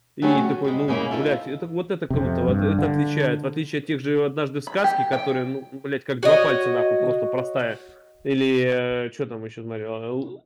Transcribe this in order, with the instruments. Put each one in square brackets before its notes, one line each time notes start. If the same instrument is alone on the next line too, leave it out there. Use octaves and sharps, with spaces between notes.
[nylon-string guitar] F#3 G3 A3 C#4 G#4
F#4
G3 G#3
C#3 G#3 A#3 C#4 E4
D#4 F4 A4
[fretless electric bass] F2 C3
G2
D3
[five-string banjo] B5
G4
G5
[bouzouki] F#4 C#5 D#5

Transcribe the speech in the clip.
И такой, ну, блядь, это, вот это круто, вот это отличает. В отличие от тех же «Однажды в сказке», которые, ну, блядь, как два пальца, нахуй, просто простая. Или, э, что там еще смотрел?